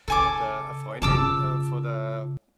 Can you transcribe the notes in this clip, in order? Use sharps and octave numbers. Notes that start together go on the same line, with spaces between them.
C#3 A4 G#5 D6
C#3 F4 A5 D6 E6